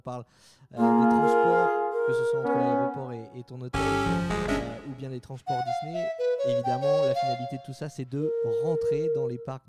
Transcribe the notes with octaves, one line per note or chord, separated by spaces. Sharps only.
A#3 F4 G#4
A#4
A#4
B3 C#4
G1 G2 C#4 G4 A4
G#1 F#2 F3
E1 D2 G3 G#3
G1 G#3 C#4 D4 E5
F#5
F5
E5
B4
C#5
G5
C#5
F5
A#4